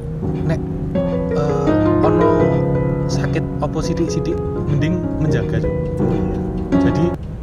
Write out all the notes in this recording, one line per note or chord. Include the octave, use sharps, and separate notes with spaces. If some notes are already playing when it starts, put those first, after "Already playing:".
Already playing: A#4
D#2 C#3 F#3
F2 F3 C#5
B4
A#4
G#4
G#2 F3 D#4
F4
G#4
A#4
C#2 C#3 F3 B4
B4
C#2 C#3 F#3
F#2 C#3 F3 B4
G#4
G#4
G#2 F3 F4
D#4
C#4
D#2 D#3 F#3 A#4
B4
D#2 D#3 F#3
F#2 F3 C#4
C#4